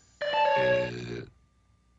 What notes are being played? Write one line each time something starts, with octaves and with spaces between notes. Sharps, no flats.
D5
A5
C#5